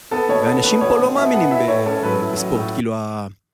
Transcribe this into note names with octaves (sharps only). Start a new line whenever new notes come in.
B3 A4
B2 C#5
B3 A4
B2 B4
B2 C#5
B2
B2 E5
B3 F#5
E4 E5
A2 C#5
C#4 A4
F#3 B4
E4
F#3
A2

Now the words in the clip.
ואנשים פה לא מאמינים ב, בספורט, כאילו ה-